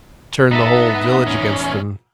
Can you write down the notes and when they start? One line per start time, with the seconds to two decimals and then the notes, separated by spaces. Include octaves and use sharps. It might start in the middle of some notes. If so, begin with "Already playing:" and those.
0.51 B3 D#4 E5 A5
1.27 E2 C#4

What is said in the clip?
turn the whole village against them.